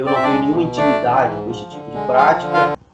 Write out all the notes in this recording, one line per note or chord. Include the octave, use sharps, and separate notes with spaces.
C4 D5
E5
D4 D5
G#3
B2
A3 D4 D5
E3
G#2
F3
D3
G#3
F3 F4 F5
D3
F4 F5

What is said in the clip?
Eu não tenho nenhuma intimidade com esse tipo de prática,